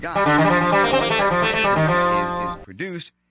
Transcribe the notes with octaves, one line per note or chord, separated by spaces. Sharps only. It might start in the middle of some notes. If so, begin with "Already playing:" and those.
G3
D3
D#3
G3
F3
F3
G3
A#3
C4
A#3
A3
G3
F3
A3
A3
G3
D#3
F3